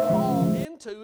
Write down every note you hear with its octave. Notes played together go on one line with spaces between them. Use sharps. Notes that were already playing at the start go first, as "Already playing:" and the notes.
Already playing: C5 E5
F3 G#3
C#3
F3 G#3